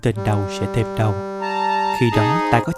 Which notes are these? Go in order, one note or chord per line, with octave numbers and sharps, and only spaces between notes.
G3
A5 A#5
D#4 G#4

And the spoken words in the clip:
tên đau sẽ thêm đau. Khi đó ta có